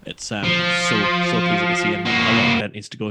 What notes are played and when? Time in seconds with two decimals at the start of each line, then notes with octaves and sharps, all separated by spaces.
0.43 F3
2.05 A#3 F#4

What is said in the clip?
It's um so so pleasing to see, and a lot of credit needs to go